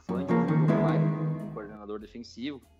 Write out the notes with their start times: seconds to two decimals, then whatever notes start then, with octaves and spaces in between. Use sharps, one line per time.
0.09 F#2
0.29 C#3 F3 A#3
0.48 D#3
0.68 G#3 B3 E4
0.88 D#3